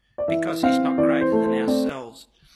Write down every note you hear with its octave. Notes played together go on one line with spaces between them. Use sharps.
D5
E3 E5
C4 F5
E3 D5
C5
A3
C5
C4 D5